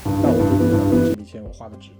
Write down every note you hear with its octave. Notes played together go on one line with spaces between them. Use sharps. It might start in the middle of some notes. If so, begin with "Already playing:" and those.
G2
E3 B3
G2
E3 B3
G2
E3 B3